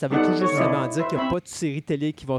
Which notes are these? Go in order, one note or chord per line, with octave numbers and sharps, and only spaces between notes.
G3 B3 D#4 A4 D5 F#5
C#5
E4 D5 D#5
B4 C5 E5
C4 E5 B5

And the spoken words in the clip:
Ça veut tout juste simplement dire qu'il n'y a pas de série télé qui va